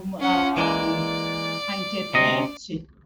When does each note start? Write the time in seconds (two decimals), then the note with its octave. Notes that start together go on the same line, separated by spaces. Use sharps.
0.19 C#4 F#5
0.57 E3 G#3 A#3 D5
2.13 D2 C3 D#5